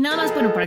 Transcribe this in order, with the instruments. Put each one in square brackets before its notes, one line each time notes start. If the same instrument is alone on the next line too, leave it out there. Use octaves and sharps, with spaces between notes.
[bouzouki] F3 G#3 B3 D#4 [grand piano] A#4
[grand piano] A4
G#4
A4